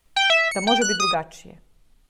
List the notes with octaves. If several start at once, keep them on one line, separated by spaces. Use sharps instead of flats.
G5
E5
C#7
G5
F#6
D#6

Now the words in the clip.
da može biti drugačije.